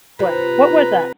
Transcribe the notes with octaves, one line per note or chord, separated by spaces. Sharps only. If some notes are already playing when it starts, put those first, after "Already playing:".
C3 F4 B4 A#5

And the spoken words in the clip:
what was that?